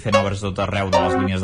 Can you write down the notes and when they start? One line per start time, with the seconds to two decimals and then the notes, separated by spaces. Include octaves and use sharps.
0.13 C#5 C#6
0.93 C4 F#4 D5 A#5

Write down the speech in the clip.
fent obres tot arreu de les línies